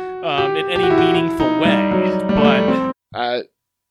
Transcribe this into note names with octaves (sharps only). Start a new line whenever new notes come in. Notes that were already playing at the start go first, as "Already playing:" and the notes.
Already playing: F#4
G4
G4
F#4
E4
F#4
E4
D#4
G3
F#3
G3
A3
G3
C4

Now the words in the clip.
um, in any meaningful way, but Uh,